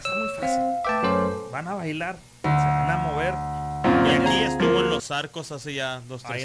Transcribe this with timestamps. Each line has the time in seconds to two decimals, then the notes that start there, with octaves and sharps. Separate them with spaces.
0.05 C#5 E6
0.42 C4 F5
0.84 A3 B4 E5 G5 A5 D6
1.03 F#2 C#4 A4 C5
2.44 D2
3.84 F#2 A#2 C4 F4
4.26 G#4 A#5
4.60 F3 A#3